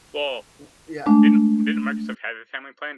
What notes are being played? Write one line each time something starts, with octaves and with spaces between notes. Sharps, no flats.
G#3 A3 D4